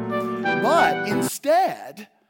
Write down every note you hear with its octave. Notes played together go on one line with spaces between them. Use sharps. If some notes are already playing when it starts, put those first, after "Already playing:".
Already playing: A#2 F#3 A3
D5
E3 G3 B3 G5
F#5
C3 E3 G3 B3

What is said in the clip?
But instead,